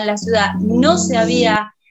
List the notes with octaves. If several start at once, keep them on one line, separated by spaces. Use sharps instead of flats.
F#2
F#2
F#2
E3
A3
E3
E3
C#4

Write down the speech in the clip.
en la ciudad no se había